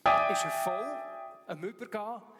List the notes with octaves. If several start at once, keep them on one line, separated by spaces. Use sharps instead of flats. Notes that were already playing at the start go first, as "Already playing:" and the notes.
D5 E5 G5 G#5 D#6